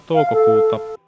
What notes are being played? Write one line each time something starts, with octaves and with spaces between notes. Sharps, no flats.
F5
A4